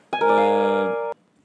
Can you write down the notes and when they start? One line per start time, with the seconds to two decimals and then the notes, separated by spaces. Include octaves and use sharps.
0.13 G#5
0.21 A#4
0.29 D5
0.37 F5